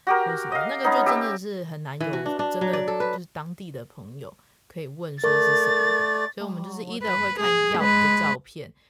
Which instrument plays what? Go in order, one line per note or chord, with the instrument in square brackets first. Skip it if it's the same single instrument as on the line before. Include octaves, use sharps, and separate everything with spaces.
[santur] F#4 G4 A#4
D#5 F5
B3 C#4 D#4
G4 E5 A#5
[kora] E3
F#4
D4
D4
F#3
D5
A4
B4
[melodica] A3 D5 [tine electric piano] A#4 [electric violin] A6
[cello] B4
G#4
G#3 B4